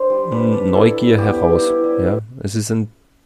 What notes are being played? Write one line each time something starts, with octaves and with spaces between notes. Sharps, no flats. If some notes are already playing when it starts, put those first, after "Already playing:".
Already playing: D4 C5
G3
D4 B4
D4
E4 A4
G3
B3 G4
G3
E4
G3